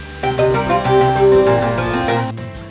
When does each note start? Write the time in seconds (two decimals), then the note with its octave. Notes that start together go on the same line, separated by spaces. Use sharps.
0.23 C3 G5
0.38 C3 D#5
0.54 G3 A#4
0.69 C4 F4
0.84 C3 G4
1.01 C3
1.16 G3
1.32 C4
1.46 A#2
1.62 A#2
1.78 F3
1.93 C4
2.08 A#2 A#4